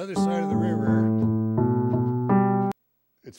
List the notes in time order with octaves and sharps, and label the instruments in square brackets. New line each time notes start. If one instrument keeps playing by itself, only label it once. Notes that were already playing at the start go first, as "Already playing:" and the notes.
[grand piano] G3
A2
A2
A2
B2
B2
G3